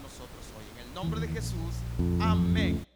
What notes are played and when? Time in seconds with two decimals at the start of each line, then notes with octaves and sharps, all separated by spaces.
1.03 D#2 E3
1.37 A#1
1.99 F2
2.23 A1 F#2 F3
2.58 C#2 A3 C#4